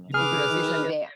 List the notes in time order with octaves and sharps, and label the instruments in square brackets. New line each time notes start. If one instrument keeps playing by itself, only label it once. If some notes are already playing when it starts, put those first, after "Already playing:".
[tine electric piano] G#4 [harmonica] B4 [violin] D6 F7 [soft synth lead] F6